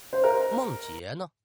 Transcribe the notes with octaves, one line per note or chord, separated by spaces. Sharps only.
C5
A#4